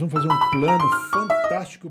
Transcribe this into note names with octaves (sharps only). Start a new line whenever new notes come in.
E6
B5
B5
D7
A#5
C6
F6
C#6
E5
D#5